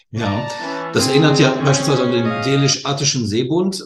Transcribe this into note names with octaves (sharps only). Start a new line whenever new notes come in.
D5 A5 A#5
E3 C#4
C4 G#4 A4
C#4 G#4 C5
D#5 F5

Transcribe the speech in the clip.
Ja, das erinnert ja beispielsweise an den Delisch-Attischen Seebund.